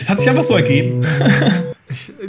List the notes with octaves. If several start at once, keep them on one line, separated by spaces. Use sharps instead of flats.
C#3 B4
A#2
A#2
B2
D#3
C#3
F3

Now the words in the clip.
Es hat sich einfach so ergeben. Ich,